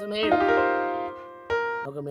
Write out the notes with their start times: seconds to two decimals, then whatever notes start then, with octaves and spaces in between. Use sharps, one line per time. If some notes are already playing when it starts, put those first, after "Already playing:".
Already playing: D#5
0.23 D#4
0.32 F4
0.40 G4
0.48 A#4
0.57 C5
1.50 A#4